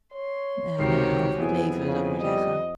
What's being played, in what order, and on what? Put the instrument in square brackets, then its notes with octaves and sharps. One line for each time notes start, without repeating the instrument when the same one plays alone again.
[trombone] C#5 [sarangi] C6
[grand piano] C#2 D#3 C7 [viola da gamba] C3 F#4 G4 [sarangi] A#4
[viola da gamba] F2 [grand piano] B3 E4 G#4 [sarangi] G#5
[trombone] C#3
[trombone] G3 [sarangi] D#5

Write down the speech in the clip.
uh, nou ja, over het leven, zou ik maar zeggen.